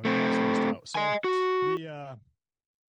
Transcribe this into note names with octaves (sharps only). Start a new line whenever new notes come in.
A3 C4
D#5 G#5
F#4